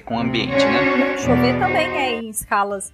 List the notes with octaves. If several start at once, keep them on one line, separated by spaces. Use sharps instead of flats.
D2 C3
C#4 D4 F#4 C5 C#5
E2 B2 B3 D5
D#4 F#4 C5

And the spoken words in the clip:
com o ambiente, né? Chover também é em escalas.